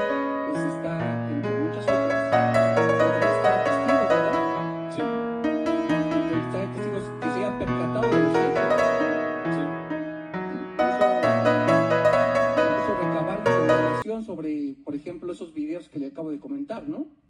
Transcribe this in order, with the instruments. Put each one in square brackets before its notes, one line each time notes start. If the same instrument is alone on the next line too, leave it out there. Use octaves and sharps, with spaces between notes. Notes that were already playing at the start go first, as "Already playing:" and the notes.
Already playing: [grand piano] G#3 B4 C#5 D#5
C#4
E3
A#2
G#3
C#4 C#5 E5
C#5 E5
A#2 D#5 F#5
C#5 E5
E3 A#4 C#5
C#5
B4 D#5
G#3 C#5 E5
D#5 F#5
C#4 C#5 E5
C#5 E5
E3 B4 D#5
E4
E3
A#3
D#4
E4
E3 D#4
E4
B2
G#3
B3
B2
A#4
E3 E4 G#4
F#4 A#4
B3 C#5 E5
D#5
C#5 E5
D#4
E3
D#4
F#3
B3 D#5 F#5
D#5 F#5
A#2 C#5 E5
B4 D#5
E3 C#5 E5
B4 D#5
D#5
B3 C#5 E5
C#5 E5
D#4 B4 D#5
E3
B2 A#4 C#5
B4 D#5